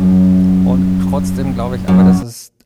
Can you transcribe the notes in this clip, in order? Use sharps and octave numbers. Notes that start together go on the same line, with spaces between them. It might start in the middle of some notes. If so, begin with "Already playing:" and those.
Already playing: F#2
F#2